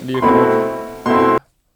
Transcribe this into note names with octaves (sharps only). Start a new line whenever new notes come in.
C6
B2 A3 C4 E4 B5
B2 A3 C4 E4 C6